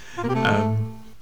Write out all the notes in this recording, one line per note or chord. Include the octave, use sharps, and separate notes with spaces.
F4
A#3
G4
A3